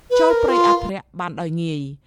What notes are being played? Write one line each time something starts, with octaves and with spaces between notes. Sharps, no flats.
B4
A#4
F4